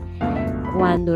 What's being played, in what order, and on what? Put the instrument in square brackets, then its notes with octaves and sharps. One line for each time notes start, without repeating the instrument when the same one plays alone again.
[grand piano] C#2 B2 F#3 A3 D4 F5
E5
B5
B2 F#3 A3 D4 B5